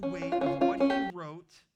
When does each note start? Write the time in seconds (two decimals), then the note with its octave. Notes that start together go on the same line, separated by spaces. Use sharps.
0.03 C#4
0.22 C#4
0.32 F4
0.41 C#4
0.46 F4
0.61 C#4 F4
0.80 C#4
0.90 G4